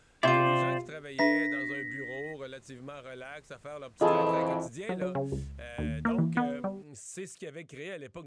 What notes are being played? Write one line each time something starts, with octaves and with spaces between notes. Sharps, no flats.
C3 E4 F4 C5 D5
D4 B4 E5 A#6 B6
F2 E3 F4 G#4 A4 D#5 F5 B5
F#3
F#3
C#3
C#2
D#2
A#3
E3
B3
G3